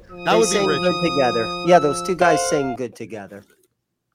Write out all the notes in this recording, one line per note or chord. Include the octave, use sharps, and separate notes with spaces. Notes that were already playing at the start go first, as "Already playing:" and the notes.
F3 D#6
E6
A4 C5 F5 F#5